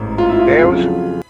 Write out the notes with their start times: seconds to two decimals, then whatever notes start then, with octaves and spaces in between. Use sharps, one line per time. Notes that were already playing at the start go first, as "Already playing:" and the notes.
Already playing: A1 G#2
0.18 F4
0.29 E4
0.39 F4
0.58 F2 C#3 F#3